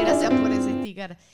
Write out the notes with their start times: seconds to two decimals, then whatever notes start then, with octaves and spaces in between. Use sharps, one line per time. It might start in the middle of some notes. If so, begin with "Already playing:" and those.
Already playing: E4 F4 G#4
0.10 D4
0.31 C4